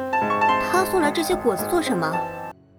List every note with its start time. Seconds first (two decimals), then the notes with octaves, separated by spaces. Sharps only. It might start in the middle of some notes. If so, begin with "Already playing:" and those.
Already playing: C4
0.13 A5
0.22 G#2
0.30 C#6
0.41 A5
0.48 C4 C6
0.76 G#2
1.03 G#1
1.31 G#1
1.59 G#2
1.86 C4
2.13 E3 A5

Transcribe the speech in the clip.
：“他送来这些果子做什么？”